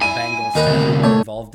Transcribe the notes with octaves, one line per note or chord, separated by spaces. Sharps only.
E4 G#5 D#7
D#2 D#4 A#4 B4
D2 C3
A3 C#5